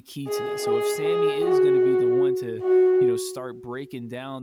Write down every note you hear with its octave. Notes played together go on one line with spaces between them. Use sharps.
G#4
G#4
G#4
F#4
F#4